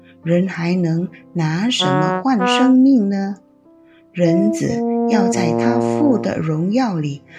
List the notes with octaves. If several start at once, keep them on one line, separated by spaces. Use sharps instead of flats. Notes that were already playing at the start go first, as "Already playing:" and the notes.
F#3
B3
E4
A#3
A#2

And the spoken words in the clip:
人还能拿什么换生命呢？人子要在他父的荣耀里，